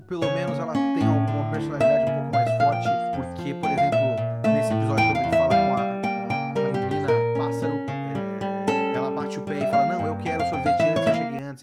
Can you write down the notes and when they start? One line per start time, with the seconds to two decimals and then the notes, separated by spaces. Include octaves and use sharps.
0.22 C#3 C#5
0.47 A#3
0.75 C#4
1.01 A2
1.28 D3
1.54 D2
1.80 A#3 E5
2.07 C#3
2.33 A#2 F5
2.46 E5
2.59 F3 F5
2.72 G5
2.85 A#3 F5
3.13 F2
3.38 F3
3.63 D2 G5
3.78 F5
3.92 A#2 E5
4.17 A#2
4.44 A3 E5
4.70 A2
4.97 E2 G5
5.15 F5
5.24 E2
5.32 E5
5.50 G3 F5
5.77 G3
6.03 A#3 G5
6.30 C#3 G5
6.55 G3 A#4
6.74 G4
6.82 G2
6.91 G4
7.08 A#2 A#4
7.35 C#4
7.62 C#4
7.88 C#3
8.15 G3
8.41 G3
8.67 C#4 A4
8.94 G3
9.20 G3
9.47 G3
9.61 E5
9.73 A#3 F5
9.99 G2
10.26 F2 G5
10.39 F5
10.53 F2 G5
10.66 F5
10.79 E3 E5
10.96 C#5
11.06 A#3 E5
11.14 F5